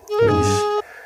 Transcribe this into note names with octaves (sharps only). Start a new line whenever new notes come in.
G#4
A#4
G#4